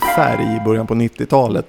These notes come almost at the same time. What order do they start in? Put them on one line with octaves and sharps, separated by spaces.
B5 G5 F5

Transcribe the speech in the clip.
färg i början på 90-talet.